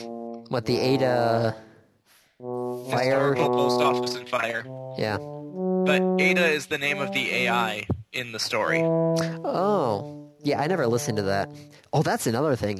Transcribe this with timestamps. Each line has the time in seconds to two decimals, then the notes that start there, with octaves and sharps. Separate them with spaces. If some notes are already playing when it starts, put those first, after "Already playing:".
Already playing: A#2
0.63 A2
2.41 B2
2.85 C3
3.30 B2
4.63 C3
5.07 D3
5.51 F#3
6.85 G3
7.30 F#3
8.64 E3
9.52 D3
10.42 D3